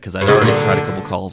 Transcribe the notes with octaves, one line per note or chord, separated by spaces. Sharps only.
G2
C#3
F#3
A#2
D3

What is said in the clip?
because I'd already tried a couple calls